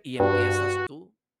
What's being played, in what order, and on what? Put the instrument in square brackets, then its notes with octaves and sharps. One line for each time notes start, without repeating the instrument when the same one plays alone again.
[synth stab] G2 [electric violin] F#4